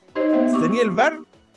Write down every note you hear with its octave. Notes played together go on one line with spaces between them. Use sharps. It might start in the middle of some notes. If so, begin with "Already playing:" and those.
D#4 G4 C5 C#5 D#5
A#3 B3 C5 E5
G4 C#6 D6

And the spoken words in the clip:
si tenía el VAR,